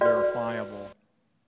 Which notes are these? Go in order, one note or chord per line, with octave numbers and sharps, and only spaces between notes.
F#4 B4 D5